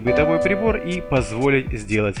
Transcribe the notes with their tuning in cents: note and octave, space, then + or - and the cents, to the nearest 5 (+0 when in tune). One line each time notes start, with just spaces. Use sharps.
B3 +20 D5 +0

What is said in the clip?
бытовой прибор и позволить сделать